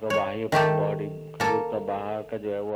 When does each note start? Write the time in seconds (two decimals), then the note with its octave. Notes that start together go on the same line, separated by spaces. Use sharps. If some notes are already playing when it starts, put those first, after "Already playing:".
0.10 C#5
0.52 D#3 A3 G4 A4
1.40 A#3 A4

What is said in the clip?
का बाह्य बॉडी खजूर का बाहर का जो है वो